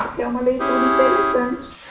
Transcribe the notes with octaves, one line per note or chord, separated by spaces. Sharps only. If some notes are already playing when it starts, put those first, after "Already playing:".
C#4 E4 G4 G#4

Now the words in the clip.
acho que é uma leitura interessante.